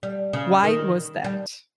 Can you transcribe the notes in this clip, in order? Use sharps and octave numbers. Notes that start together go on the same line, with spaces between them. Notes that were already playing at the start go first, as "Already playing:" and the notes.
G3
C#3
D#3
G3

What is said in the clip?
Why was that